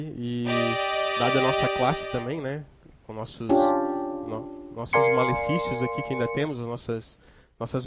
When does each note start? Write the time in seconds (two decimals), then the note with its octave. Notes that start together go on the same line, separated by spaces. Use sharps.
0.46 G4 D5 D#5
3.49 C#4 D4 F4 G4
4.93 A#4 D5 F5 G#5 C6 C#7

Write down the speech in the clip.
e dada a nossa classe também, né, com nossos, no, nossos malefícios aqui que ainda temos, as nossas, nossas